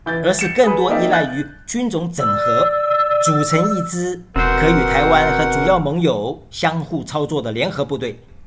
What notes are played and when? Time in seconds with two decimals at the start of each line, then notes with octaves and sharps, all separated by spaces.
0.06 E3 G6 A6
0.39 G6 C#7 E7
0.63 G#4 B4
0.89 A#3 C4 D#4 D5 E5 F5
1.13 F#6 G6 A6
2.19 D5 E6
4.36 E1 B2 C4 A#4 C5 F#5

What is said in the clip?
而是更多依赖于军种整合，组成一支可与台湾和主要盟友相互操作的联合部队。